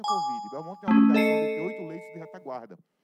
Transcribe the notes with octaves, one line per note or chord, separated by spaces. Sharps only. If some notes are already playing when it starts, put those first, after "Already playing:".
G#5 D6
A3 C#4
A4 D#5 A5 C7 C#7